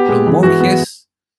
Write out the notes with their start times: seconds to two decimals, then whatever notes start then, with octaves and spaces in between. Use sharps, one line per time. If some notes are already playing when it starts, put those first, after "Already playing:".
Already playing: B3 G4
0.09 G#3
0.27 E3
0.43 E3 F#4
0.61 B3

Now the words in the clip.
Los monjes